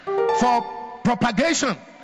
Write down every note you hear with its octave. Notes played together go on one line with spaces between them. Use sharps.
G4
A#4
A5
A5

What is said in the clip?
for propagation,